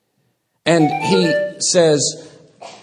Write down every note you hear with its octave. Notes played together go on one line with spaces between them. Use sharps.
F#5
G5
A5
A#4
D5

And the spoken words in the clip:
And he says